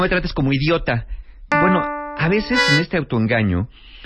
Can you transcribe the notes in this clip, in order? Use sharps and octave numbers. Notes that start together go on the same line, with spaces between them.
D4
C#4 B4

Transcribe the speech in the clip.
me trates como idiota. Bueno, a veces en este autoengaño